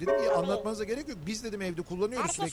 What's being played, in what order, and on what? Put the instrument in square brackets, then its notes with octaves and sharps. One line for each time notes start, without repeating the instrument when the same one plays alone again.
[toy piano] G4 G#4 C#5 E5 A#5 C6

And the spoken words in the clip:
dedim ki Tabii. anlatmanıza gerek yok. Biz dedim evde kullanıyoruz Herkes